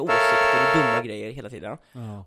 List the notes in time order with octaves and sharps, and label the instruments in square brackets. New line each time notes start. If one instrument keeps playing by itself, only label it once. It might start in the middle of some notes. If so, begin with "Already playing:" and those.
[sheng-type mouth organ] A4 A#4 C#5 E5 F5 E6